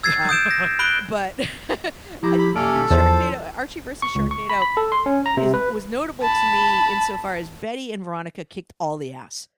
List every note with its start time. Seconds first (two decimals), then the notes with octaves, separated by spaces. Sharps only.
0.03 E6 G#6 A6 C7
0.29 D#6 G6 D7 E7
0.51 A#6
0.79 B5 F#6 D7 G7
2.23 F3 E4 G4 A#5
2.39 B5
2.54 F#2 C3 A#3 C#4 A4 D5
2.73 B2 D#3 G3
2.90 E2 E3 F3 C5 A5
4.02 C#6
4.15 C#2
4.31 C#6
4.49 B5
4.62 B5
4.77 A4
4.92 C6
5.06 C#4
5.26 A#5
5.37 C3
5.54 B4
6.22 A5 B5